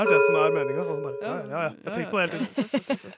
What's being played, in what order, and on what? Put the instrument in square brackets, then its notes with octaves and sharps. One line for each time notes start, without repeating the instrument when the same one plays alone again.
[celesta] G#4 A4 C#5 B5 F6 D#7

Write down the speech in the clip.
er det som er meninga. Og bare Ja, ja, ja. Jeg tenker på det hele tiden.